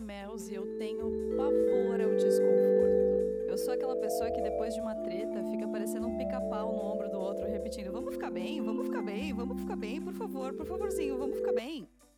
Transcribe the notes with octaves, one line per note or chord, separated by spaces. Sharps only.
A3 G4
A4
E4
A4
A3 G4
A4
E4 B4
A4
G3 G4
A4
B3 D4 B4
G4
G3 B4
A4
B3 D4 A4
A4
G4
B3 A4
B4
E4 B4
D5
B3 E5
E5
F5
E4 E5
D5
A3 E5
D4 F4
A3
D4 F4
G3 E5
D5
D4 F4 A4
C5
G3 D5
D4 F4 B4
C5
B4
A3 C5
C4 F4
A3
C4 F4
G3
C4 F4
G3
C4 F4
G4
A3 A4
B4
A4
D4 F4 G4
A3 A4
B4